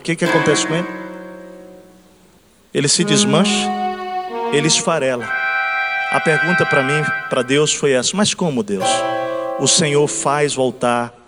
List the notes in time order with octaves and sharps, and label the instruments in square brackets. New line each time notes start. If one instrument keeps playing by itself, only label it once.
[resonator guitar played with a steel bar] F#3 D#4 E4 C5
[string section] G#3
F#4
A#3
[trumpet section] G4 C5 E5 F#5 G5
[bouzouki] E4 G4 C5 C#5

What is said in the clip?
que, que acontece com ele? Ele se desmancha, ele esfarela. A pergunta para mim, para Deus, foi essa: mas como Deus? O Senhor faz voltar